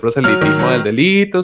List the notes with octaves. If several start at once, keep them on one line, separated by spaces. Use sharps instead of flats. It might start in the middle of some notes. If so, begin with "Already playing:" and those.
F#3 F6
D#3
F#3